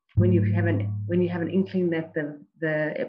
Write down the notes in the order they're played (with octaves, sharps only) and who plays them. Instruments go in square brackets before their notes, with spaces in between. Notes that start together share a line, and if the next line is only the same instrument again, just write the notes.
[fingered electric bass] G#2 F#3 A3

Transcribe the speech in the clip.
when you have an when you have an inkling that the the